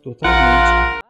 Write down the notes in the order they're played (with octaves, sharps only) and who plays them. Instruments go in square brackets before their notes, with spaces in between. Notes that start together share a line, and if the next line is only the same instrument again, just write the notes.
[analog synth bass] A#1 [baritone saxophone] F4 [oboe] A#4 [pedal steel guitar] F#5